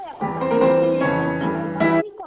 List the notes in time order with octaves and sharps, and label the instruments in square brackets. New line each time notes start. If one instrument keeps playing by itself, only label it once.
[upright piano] E2 E3 G3 G4
C4 C5
A#3 A#4
E2 E3 G3 C4 C5
F2 C#3 E3 C#4 C#5
G2 E3 G3
E3 G3 E4 E5